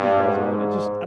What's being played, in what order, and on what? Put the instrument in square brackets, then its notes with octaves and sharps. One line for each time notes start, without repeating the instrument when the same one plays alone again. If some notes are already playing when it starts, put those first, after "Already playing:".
Already playing: [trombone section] G2
G#2